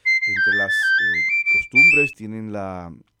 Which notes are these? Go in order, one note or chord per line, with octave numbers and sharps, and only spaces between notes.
C7
C7
G6
A6
A6
G6
A6
C7
D7
D7
D7
E7